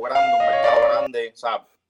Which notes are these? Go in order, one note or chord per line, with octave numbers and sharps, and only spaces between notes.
F5
D#5
C#5
D5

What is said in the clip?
grande, un mercado grande, o sea,